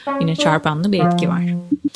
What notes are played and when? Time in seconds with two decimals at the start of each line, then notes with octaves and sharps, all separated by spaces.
0.07 C#4
0.38 D4
0.99 F3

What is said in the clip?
yine çarpanlı bir etki var.